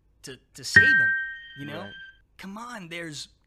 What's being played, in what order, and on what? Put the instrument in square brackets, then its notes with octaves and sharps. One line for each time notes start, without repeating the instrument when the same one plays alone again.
[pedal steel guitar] G6 [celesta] A#6